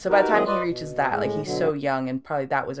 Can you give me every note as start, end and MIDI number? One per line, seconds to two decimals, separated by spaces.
0.10 0.32 63
0.10 0.32 66
0.10 0.32 67
0.10 0.32 70
0.10 0.32 71
0.32 0.44 51
0.32 0.44 54
0.32 0.44 60
0.32 0.44 64
0.32 0.44 68
0.32 0.44 75
0.47 0.63 65
0.47 0.63 71
0.47 0.63 74
0.47 0.63 75
0.68 1.07 47
1.10 1.41 45
1.10 1.41 56
1.44 1.68 47
1.44 1.68 50
1.44 1.68 54